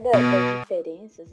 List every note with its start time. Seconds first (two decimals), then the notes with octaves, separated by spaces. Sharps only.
0.13 B2